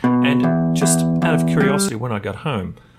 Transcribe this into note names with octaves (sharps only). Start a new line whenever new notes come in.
B2
E2
E2
E2
G3